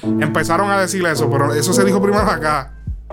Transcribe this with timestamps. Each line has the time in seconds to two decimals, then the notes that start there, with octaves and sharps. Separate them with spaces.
0.03 A2 A3
1.15 A#2 A#3
1.72 B2 B3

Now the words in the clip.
Empezaron a decir eso, pero eso se dijo primero acá.